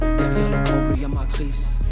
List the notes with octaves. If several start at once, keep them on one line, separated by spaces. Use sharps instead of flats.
D#4
C#3
G#3
C#3
D#4